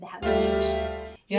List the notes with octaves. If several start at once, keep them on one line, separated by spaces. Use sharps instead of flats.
D2 G3 A3 F4 G4 E5